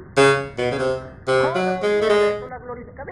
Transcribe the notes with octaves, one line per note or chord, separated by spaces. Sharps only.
C#3
B2
C#3
C3
C3
F#3
G#3
A3
G#3